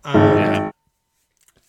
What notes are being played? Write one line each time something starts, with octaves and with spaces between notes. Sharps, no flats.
G#1